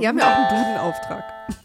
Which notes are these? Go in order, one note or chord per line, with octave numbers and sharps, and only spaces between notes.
A3 C4 G4 A4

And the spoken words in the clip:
Die haben ja auch einen Dudenauftrag.